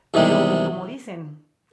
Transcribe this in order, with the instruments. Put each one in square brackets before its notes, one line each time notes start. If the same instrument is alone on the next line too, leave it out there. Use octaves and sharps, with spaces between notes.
[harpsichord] E2 C3 D#3 G3 G#3